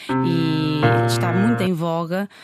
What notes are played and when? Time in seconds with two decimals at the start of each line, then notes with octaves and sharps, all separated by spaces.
0.09 C3
0.83 A#2